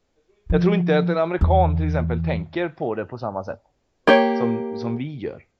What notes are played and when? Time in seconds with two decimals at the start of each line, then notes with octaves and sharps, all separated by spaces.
0.50 F3
1.41 E2
4.07 A#3 G4 C#5